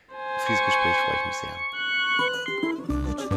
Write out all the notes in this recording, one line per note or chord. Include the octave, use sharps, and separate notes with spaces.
C5 G#5
C#6
F#6
C6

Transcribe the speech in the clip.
auf dieses Gespräch freue ich mich sehr.